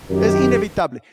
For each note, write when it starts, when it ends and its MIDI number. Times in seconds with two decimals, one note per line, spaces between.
0.10 0.57 42
0.10 0.57 51
0.10 0.60 67